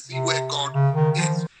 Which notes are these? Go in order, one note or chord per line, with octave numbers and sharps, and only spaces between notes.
C3
C#3
D#3
F3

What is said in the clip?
see where God is.